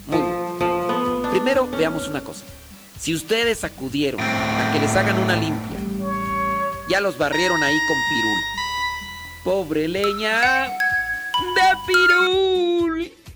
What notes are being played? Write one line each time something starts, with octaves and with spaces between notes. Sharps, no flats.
F3
F3
B3
D4
C#4
A2 C4
A1 G3
C#5
A#5
B5
E6
F#5
G#6
B5
F6
C#7